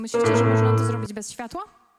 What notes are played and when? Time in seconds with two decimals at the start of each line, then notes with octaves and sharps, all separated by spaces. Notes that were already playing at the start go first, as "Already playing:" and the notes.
0.14 A#3
0.24 A2
0.34 A#3
0.44 A2